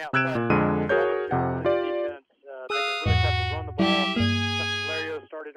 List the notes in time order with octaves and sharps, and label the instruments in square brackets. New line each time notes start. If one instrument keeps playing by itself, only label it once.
[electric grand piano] C3 E6 F#6 G#6 D7 E7
A#2
F2 D3 G#3 D#7
F#4 G#4 A#4 C#5 G6
F2 C3 F#5
F4 G4 D5
[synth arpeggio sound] G#4 E6 F#6 [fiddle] F5 D#6
[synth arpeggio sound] E2 G#2 [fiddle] F#4
[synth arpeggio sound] F#3 G3 E4 [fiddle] G4 E5
[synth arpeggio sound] G2 A#3 [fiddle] G#4 G#5